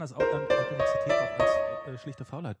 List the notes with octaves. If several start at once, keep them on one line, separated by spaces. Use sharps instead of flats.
A#4 C5
C5 D5
C#5 D#5
D5 E5
C#5 D#5